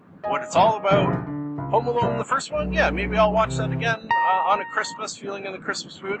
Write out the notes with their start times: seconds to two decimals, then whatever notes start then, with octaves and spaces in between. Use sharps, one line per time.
0.24 D#5 G#5
0.90 A#1 D#2 C3 F#3 A#3 G#4
1.27 D3
1.58 C#2
2.02 C2 A#3 D5
2.53 B1 D3 F#3
3.43 C3 E3
4.11 A#5